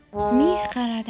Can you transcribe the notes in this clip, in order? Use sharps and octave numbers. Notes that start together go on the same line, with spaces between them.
G#3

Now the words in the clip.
می خرد